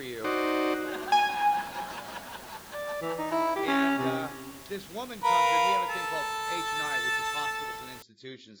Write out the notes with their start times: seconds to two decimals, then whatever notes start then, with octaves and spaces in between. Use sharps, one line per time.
0.24 D#4 F#4 C5 D5
1.12 G#5
2.73 D5
3.02 E3
3.19 D#4
3.32 E4
3.56 G4
3.68 C#4
3.99 C3
5.23 A#4 B4 F5
5.89 A4 A5